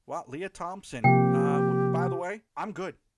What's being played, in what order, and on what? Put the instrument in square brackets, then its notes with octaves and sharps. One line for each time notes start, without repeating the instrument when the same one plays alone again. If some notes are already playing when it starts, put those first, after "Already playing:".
[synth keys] C3 [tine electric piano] F3 A#3 [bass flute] G4 [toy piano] G5